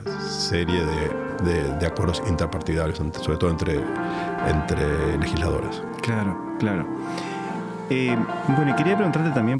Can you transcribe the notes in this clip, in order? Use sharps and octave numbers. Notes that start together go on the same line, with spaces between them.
D2 D3 G3 A3 G4
D2 D3 A3 A#3 A#4
A3 A4
C4 C5
D2 D3 A3
F5
E5
D2 D3 A3 D4 D5
A#4
C4 C5
A#1 A#2 G3 A#3 A#4
A#1 A#2 G3 C4 C5
D4
A#1 A#2 G3 E4
G4
F3 F4
F4
G4
A#1 A#2 F3 G3 F4
D4
C2 C3 G3 E4
E4
F3 F4
F4
G3 G4
C2 C3 G3 A3 A4
A#3 A#4
A#3 A#4
C2 C3 G3 D4
E4
D4
E4
D4
C2 C3 G3 E4
G4
F3 F4
G3 G4
C2 A#2 F3 A3 A#3 A4
C2 A#2 F3 A#3 F4 F5
F4 F5
G4 G5
C2 A#2 F3 A#3 F4 F5
F4 F5
A#2 F3 A#3 F4 F5